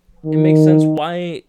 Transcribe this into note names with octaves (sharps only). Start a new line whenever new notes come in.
D#3